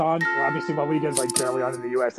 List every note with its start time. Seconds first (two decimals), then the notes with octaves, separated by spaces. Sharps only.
0.21 C#4 F4 A4 A5 F6 A#6
1.34 D#5